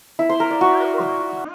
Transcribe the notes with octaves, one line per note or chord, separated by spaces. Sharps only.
E4
C5
A#4
D5
F#4